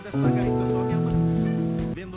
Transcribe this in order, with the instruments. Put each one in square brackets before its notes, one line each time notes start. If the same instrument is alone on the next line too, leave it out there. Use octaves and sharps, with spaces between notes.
[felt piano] C#3
[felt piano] B2 [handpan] E4
[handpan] A4
A4
E3
E3
A3
E4